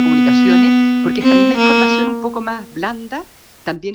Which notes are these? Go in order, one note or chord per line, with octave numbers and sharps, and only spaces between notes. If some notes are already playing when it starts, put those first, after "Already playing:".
Already playing: B3
C4
A#3